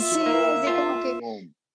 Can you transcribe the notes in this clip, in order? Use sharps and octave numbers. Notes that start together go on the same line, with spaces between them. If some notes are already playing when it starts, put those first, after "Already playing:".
Already playing: F4 E5
A#3
F4